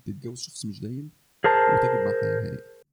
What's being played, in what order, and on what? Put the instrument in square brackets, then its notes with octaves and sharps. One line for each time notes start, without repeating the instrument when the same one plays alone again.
[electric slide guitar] G#4 A#4 C5 A5